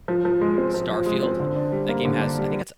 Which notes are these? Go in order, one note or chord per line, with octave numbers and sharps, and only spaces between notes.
F3
F3
G#3
C4
F3
F3
G#3
C4
D3
D4
G3
A#3
D3
D4
G3